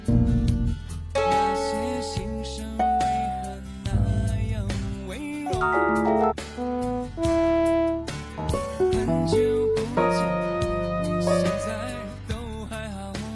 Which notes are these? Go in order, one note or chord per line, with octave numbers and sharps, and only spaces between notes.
F1 B1 A#2
C#4 A4
D#5 F#5
A1 G2
F#4 F#5
A#5 C#6 D#6 F6
E4 F4 G#4 D5 G#5 B6
A3
G#4 A4 E5 F5 G5 A#5
A#4 F#5 A5 E6
B3
E4
D#2
C#5
F#4
E3
A4
F3 A#4 C#5 D#5 D#6
C#5 D5